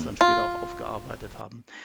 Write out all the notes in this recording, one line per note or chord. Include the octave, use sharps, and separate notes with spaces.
F4